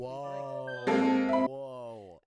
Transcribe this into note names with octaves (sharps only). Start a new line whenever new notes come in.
D5
G6
G#3 A#3 C4 A4
E5 B5